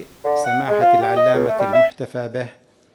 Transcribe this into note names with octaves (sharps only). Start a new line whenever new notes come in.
D3
F#5
G#3
F4
G4
D#5
C#2
A3
G3
E5